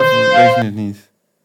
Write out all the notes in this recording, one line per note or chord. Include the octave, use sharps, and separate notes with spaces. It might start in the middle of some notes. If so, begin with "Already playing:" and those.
Already playing: C5
F5